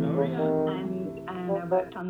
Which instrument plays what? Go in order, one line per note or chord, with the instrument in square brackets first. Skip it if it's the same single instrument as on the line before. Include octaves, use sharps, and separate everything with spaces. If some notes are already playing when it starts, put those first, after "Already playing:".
Already playing: [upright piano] C3 E3 A3
[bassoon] C#3
D#3
G3
F#3